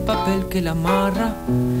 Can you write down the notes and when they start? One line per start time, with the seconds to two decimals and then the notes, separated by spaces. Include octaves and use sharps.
0.13 F4 A4
0.87 G#4 B4